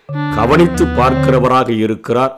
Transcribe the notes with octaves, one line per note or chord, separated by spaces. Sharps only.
D3
D4
D#2
C4
F3
D#2 B3
D3
C4
D3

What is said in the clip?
கவனித்து பார்க்கிறவராக இருக்கிறார்.